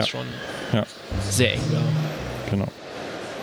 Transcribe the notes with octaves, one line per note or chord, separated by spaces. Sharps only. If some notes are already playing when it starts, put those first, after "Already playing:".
G2
C3 D#3
B1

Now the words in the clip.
ist schon Ja. Sehr eng da. Genau.